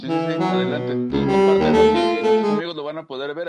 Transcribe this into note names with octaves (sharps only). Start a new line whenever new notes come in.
E3
F#3
B2
C#2
G3
D#2
A3
F4
A3
G#3